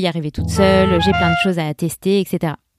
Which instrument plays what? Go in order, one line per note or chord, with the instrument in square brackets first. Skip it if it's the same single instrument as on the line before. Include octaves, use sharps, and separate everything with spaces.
[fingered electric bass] E2 G#2 E3
[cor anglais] A4
G#5
F5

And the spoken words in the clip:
y arriver toute seule, j'ai plein de choses à tester, etc.